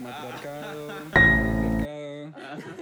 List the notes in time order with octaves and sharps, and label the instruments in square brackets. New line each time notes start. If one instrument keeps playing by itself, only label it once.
[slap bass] A1 C3 [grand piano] A#6